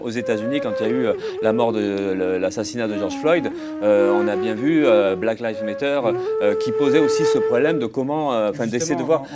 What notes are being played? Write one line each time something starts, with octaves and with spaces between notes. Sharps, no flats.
C5
C#5
C5
F#4
A4
F#4
A4
F#4
A4
F4
D#4
D#4
C#4
C#4
F4
D#4
F4
F#4
F#4
F4
F#4
C#5
F4
F#4
A4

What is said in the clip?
Aux États-Unis, quand il y a eu la mort de l'assassinat de George Floyd, on a bien vu Black Lives Matter mm. qui posait aussi ce problème de comment, enfin d'essayer de voir.